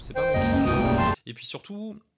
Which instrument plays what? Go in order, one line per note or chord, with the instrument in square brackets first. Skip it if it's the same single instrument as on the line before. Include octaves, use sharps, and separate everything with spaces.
[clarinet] C5 [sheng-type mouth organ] G5
[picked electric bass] C#2 F#2 A#3 [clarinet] D#5
[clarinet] C#4
[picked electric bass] C2 G#2 [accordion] B2 E3 D#6 [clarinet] F#4 [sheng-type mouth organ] G5
[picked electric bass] B1 F#2 A#3 [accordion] C#3 G3 [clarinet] A3
[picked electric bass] G1 F2 D3 [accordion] A5 C6